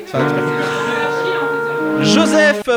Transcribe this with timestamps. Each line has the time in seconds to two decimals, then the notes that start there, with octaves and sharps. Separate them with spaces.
0.15 B2 D3 A#4
1.79 G#3 D#4